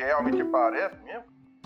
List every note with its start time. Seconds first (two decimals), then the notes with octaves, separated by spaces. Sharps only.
0.19 B3
0.26 C4
0.32 F#4
0.39 E4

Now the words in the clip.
realmente parece mesmo?